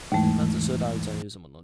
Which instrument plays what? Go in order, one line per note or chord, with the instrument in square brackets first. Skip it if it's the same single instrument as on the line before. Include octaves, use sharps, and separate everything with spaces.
[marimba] D#2 A3 [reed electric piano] G#2 E3